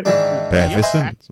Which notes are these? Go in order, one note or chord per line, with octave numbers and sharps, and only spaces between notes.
G#2 D#3 E3 D4
D#3
B4 C5 D#5 E5 G#5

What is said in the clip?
Pat Yep, Fitzsimmons.